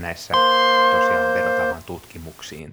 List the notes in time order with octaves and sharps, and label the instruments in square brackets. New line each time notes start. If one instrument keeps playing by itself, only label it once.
[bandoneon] A#3 C5 [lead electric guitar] C6